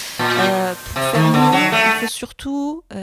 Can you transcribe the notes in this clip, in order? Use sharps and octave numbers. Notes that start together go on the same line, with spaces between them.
A#2
C3
D#3
D3
F#3
A3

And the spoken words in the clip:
Pour faire mieux, il faut surtout